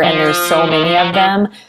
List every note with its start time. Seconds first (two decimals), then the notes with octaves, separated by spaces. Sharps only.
0.03 F3
0.71 D#3
0.85 F3
0.98 F#3
1.14 F3